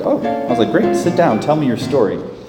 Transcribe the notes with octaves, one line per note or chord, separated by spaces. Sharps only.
A#3 C#4 D4 A4 C#5 F5
D#2 F3 E4 F5
G#3 C4 C#4 F4 C5 E5
B2 F3 G3
G4 B4 G5
F#2 C3 D#3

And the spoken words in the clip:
Oh, I was like, great, sit down, tell me your story.